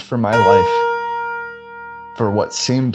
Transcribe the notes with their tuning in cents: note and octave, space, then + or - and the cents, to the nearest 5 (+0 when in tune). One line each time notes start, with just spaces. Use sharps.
A#4 +10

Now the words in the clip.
for my life for what seemed